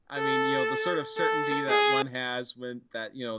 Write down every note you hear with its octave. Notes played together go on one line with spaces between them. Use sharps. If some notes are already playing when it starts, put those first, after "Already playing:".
A4
A4
G#4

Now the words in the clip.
I mean, you know, the sort of certainty that one has when that you know